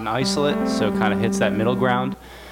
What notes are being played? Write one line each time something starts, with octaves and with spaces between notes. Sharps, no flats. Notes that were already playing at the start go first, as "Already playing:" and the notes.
G3
G3
A3
C4
A3
G3
G3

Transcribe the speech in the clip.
an isolate, so it kind of hits that middle ground.